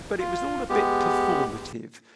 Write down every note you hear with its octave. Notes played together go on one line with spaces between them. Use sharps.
F4
G#3 B3 G4